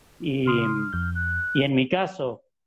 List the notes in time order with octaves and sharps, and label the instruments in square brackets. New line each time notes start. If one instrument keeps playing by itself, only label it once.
[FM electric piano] C#3 C6 D#6 [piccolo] F6
[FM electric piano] F2 G6
[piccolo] F#6